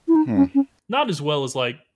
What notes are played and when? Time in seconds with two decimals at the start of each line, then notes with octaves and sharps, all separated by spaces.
0.08 E4
0.15 D#4
0.36 C#4
0.55 C#4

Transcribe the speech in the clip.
Hmm. not as well as like